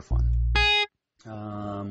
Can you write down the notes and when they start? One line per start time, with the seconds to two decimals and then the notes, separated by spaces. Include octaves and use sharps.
0.11 A#1
0.56 G#4